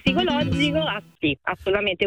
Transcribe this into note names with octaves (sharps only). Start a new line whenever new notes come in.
F#3
A#3
B3
E3
E3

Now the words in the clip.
psicologico. Ah, sì, assolutamente.